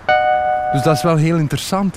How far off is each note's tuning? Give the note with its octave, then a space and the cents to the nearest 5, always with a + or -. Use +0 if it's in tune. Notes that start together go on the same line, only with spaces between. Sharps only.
D#5 -30 F#5 +0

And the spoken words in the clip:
Dus dat is wel heel interessant.